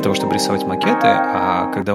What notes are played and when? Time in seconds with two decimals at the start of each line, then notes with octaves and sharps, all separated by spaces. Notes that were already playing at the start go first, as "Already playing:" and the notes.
Already playing: D#3 G3 C4
0.19 A#5
0.28 G#5
0.83 C4 D#4 A#4 C#5
1.00 F5
1.13 G5
1.25 G#5
1.38 A#5
1.56 G#5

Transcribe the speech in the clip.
того, чтобы рисовать макеты, а когда